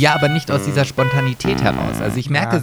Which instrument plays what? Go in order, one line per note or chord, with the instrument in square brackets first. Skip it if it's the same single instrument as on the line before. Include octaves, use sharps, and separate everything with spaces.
[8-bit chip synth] F#5
G2
B4
C2
A1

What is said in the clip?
Ja, aber nicht aus dieser Spontanität heraus. Also ich merke Ja.